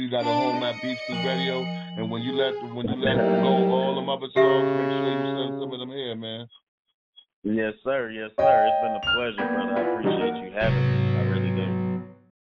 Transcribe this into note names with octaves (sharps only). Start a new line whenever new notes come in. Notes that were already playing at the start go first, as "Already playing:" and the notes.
D4 D7
D#5 C#7
F3 F#7
G#4
F#3 G3 A3 A#3 D#4 E4
C#3 G4 E5
C#5 D#5 G5
F6 F7
A#3 B3 D5 G5 B5 G#6
E4 F4 B4 D5 F#5 G#5
E3 G3 D4 D#4 F#4
A#3 A#4 F#5
G#2 C3 F#3 B3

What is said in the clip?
You got a home at Beef Stew Radio. And when you let when you let go all them other songs, make sure you send some of them here, man. Yes, sir. Yes, sir. It's been a pleasure, brother. I appreciate you having me. I really do.